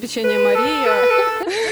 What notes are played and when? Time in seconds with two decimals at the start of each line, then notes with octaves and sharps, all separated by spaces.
0.24 B4
0.55 A4
0.86 B4
1.10 A4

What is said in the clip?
Печенье Мария.